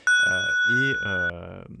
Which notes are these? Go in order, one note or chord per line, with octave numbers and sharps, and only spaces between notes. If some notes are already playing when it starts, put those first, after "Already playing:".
F#6